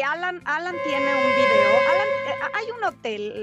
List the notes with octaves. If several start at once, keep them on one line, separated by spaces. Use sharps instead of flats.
C5 C#5